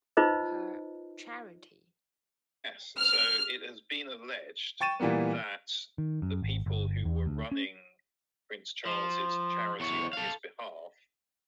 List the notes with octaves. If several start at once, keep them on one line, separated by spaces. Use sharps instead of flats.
D#4 F4 B4 C5 D#5
F6
G5 C#6 A6 D#7 E7
A#2 E3 G3 A#3 B3
D#3
F#2
G#1
G1
E2
D2
C#4
F3
E2 C#5
A4 F5